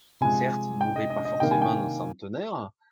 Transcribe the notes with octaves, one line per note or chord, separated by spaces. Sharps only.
C3 F3 G#3 G#5
G5
D#5
D#5
D#5
C3 D#3 A#3 G5
G#5
G5